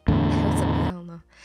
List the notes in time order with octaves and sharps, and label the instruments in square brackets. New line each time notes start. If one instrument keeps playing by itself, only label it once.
[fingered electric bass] E2 A2 D3